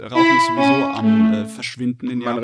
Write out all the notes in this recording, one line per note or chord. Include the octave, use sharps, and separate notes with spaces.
E4
C#4
A3